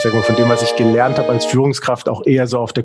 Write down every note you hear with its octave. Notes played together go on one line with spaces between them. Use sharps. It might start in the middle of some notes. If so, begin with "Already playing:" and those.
Already playing: D5
A#3 F4 G#4
A#3 D#4 G#4 D#5